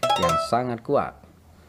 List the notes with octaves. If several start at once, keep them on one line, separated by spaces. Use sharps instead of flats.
E5
G#5
A#5
C5
E5